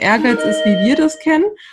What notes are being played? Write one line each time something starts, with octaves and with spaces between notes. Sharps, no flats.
D#4
A#4
D#5